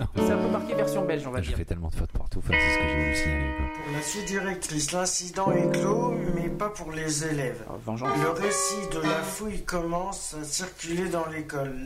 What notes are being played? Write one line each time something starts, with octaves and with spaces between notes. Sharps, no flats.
F#3 A3 D4 D#4
D3 C#5
D#4 B4
D#3 F3 G3 C4
A3 G4
G4 A#4 C#5
F#3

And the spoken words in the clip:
c'est un peu marqué version belge, on va Je dire. fais tellement de fautes partout, enfin, c'est ce que j'ai voulu signaler, quoi. Pour la sous-directrice, l'incident est clos, mais pas pour les élèves. vengeance. Le récit de la fouille commence à circuler dans l'école.